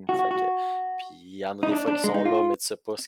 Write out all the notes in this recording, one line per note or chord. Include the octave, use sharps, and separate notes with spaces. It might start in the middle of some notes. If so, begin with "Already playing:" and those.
F#4
F#4
F#4
D#4
D4
D4
G#3
D#4
F4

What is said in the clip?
Mm. Fait que, puis il y en a des fois qui sont là, mais tu sais pas ce